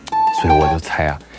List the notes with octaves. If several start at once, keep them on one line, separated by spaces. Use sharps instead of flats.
A5
A5
G#5
G5
C#5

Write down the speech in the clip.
所以我就猜啊。